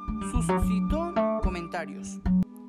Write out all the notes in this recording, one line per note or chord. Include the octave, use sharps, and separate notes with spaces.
A3
G3
E3
F#3
F#3
G3
A3
G3
F#3